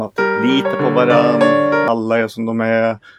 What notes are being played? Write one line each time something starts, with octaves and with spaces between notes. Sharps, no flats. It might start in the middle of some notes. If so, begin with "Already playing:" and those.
G3 A#4
G3
C#5
D3
D3 D5
D4 C#5
A#4